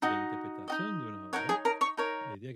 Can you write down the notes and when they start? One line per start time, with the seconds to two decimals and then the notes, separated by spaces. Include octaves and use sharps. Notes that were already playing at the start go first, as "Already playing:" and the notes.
0.02 D#4 F#4 D#5
0.68 D#4 F#4 D#5
1.33 D#4 A#4 C#5 F#5
1.49 G#4 G#5
1.65 A#4 A#5
1.81 C#5 C#6
1.97 D#4 A#4 C#5